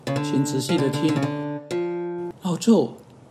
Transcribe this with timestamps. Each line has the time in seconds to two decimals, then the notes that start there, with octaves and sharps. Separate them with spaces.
0.07 C#3
0.16 D3
0.69 F3
0.78 D3
0.93 D3
1.08 D3
1.16 C#3
1.23 D3
1.71 F3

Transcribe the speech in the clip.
请仔细的听，老周。